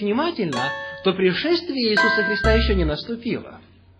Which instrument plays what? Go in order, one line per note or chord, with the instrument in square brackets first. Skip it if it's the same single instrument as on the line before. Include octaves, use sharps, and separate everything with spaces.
[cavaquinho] C#5 A5
[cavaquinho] E4 B5 C6 [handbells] G6
[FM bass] C2 [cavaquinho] E5